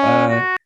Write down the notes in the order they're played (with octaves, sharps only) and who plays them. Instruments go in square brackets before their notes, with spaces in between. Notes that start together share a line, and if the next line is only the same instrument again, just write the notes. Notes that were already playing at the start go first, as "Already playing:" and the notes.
Already playing: [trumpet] C#4
[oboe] F#4